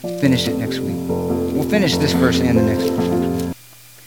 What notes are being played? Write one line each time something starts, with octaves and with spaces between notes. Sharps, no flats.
F3 D5
F1
F2
C3
F3
F1
F2
C3
F3
F1
F2
C3
F3 C5
F1
A4
F2
F4
C3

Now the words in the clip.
finish it next week. We'll finish this verse and the next verse next week.